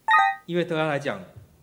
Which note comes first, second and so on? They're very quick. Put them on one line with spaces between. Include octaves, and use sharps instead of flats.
A5 A#6 D#6 B6 G5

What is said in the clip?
因为对他来讲，